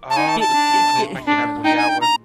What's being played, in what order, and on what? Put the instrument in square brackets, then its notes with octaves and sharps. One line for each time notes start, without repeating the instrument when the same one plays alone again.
[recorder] A5
[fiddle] D#4 [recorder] G#5
[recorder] A5
A5
[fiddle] D4
D4
[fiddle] D#4 [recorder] G5
[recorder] G#5
G5
A#5